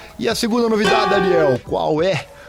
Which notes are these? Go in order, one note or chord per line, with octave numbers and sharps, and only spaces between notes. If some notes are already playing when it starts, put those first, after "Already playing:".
F#4 G4 G#5